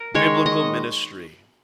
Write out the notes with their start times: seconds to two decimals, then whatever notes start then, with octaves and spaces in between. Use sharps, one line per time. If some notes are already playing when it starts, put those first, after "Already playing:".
Already playing: A#4
0.15 D#3 G#3 C#5
0.46 D#5